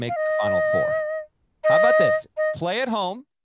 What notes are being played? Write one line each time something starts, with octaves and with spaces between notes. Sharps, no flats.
F5
D#5
D#5
D#5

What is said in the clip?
make the final four. How about this? Play at home.